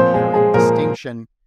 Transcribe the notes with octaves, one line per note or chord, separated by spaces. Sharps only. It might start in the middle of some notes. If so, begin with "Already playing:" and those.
Already playing: A#2 F3 C4 C5
G#3 G#4
G#3 G#4
A#2 F3 A#3 A#4